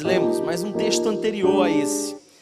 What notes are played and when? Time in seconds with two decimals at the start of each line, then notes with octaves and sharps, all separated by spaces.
0.05 F3 A#3 D#4 G4
0.74 F3 A#3 D#4 G4
1.43 G#3 D4 G4 D5